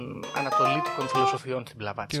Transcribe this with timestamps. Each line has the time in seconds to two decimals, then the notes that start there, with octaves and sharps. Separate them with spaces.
0.23 C#5
0.36 G#5
0.52 D#5
0.65 F4
0.86 E5
1.01 C5
1.15 G4